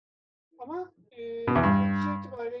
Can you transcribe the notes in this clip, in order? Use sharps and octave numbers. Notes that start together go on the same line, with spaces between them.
B2
E2
G2